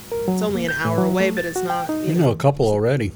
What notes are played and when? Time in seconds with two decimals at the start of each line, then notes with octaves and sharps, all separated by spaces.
0.12 A#4
0.28 F#3
0.55 A#3
0.69 G6
0.85 A2
0.98 F#3
1.20 A3
1.37 A6
1.56 F#4
1.70 G5
1.89 D#4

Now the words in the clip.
It's only an hour away, but it's not. You, You know a couple already.